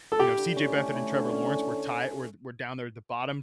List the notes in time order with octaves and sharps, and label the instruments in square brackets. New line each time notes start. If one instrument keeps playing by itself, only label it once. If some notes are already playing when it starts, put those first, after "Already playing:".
[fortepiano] A4
[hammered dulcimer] E4 [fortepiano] G4
[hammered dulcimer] D3
C#4
A3
E4
D3
C#4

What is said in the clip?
You know, C.J. Beathard and Trevor Lawrence were tied. Were were down there at the bottom.